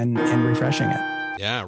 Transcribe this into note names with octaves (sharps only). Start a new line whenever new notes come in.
B2 D#3 F3
G5